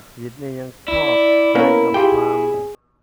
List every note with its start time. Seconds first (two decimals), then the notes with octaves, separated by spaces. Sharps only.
0.88 E4 D5
1.55 A#3 B3 C#4 A#4
1.94 F4 G4 G#4 G5